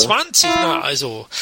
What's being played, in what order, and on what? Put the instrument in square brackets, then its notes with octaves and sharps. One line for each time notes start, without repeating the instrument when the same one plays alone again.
[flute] E4 [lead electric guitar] F4